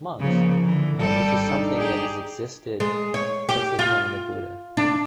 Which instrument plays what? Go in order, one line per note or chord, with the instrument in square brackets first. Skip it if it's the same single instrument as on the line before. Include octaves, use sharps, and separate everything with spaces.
[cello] C#3 [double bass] F3 A#3
[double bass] D3 [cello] E3
[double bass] G#1 [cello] G3 A4
[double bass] D4 D#4
[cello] G4 G#4
[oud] G#3
C#5
G4
F4
D4